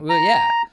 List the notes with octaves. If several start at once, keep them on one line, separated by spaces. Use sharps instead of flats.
A#5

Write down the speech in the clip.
Well, yeah,